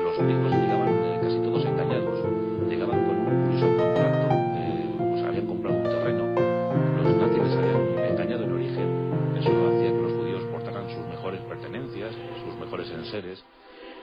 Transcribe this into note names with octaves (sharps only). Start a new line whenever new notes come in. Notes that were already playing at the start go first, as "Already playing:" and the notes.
Already playing: A4
C3 F3
A2 F3 G4
G4
A#2 F3 A4
A#2 F3
C3 D#3 A4
G4
A4
A2 F3 C5
A#4
A2 F3 A4
A2 F3
A2 F3 G4
C3 F3
A#2 F3 A4
D#5
C3 D#3 D#5
D#5
A#2 F3 G5
A2 F3
A#2 F3 F5
A2 F3
A#2 F3 D#5
D5
A#2 F3
A#2 F3 C5
C3 D#3
A2 F3 A4
A#4
C3 F3
A#4
A#4
A#2 F3 C5
D#5
A2 F3 D5
C3 F3
C3 F3 A4
C3 D#3
A#2 F3 A#4